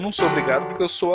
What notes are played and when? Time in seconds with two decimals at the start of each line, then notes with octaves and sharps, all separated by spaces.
0.19 D3 F3 F#3 G4